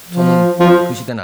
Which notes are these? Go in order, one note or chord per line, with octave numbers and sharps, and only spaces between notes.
F3
F3